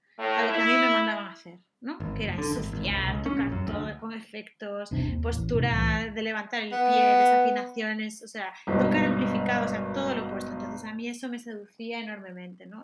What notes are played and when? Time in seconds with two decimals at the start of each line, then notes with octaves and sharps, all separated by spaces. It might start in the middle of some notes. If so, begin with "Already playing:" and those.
0.17 A2
0.48 E4
2.00 G#1
2.24 F#1
2.38 D3
2.51 G#1
2.72 G#1
2.84 C#2
2.96 B1
3.08 C#2
3.26 C#4
3.38 A#1
3.52 F#2
3.67 D2
4.91 G1 D#2 C3 D4
5.07 D#2
5.31 A1
5.53 G#2 C3
5.71 C2 A2 E3
6.72 B3
8.67 G#1 G2 B2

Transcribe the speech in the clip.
a lo que a mí me mandaban hacer. ¿no? Que era ensuciar, tocar todo con efectos, postura de levantar el pie, desafinaciones, o sea, tocar amplificado, o sea, todo lo opuesto. Entonces a mí eso me seducía enormemente, ¿no?